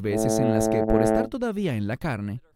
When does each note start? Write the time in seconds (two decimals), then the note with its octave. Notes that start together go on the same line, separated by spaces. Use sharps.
0.11 A2
0.86 A2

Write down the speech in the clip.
veces en las que por estar todavía en la carne,